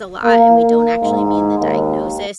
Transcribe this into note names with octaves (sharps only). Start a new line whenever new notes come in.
A#3
A#3
G#2
D#2